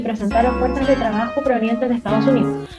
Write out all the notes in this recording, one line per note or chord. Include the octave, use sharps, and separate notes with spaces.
C2 C#4 F4 B4 E7
G1 C4 C#4 C#5 C#6 G6
D#5
D3 A#3 C#4 G#4